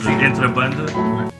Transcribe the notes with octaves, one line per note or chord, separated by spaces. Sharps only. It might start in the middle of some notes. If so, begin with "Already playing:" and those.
A2 F#3 A3 A#5
A2 F#3 A3 B5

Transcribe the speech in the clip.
a música. Entre a banda.